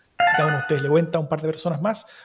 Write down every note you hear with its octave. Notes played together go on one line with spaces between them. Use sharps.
F5
A5
F#5
D#6
F#6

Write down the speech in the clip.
Si cada uno de ustedes le cuenta a un par de personas más,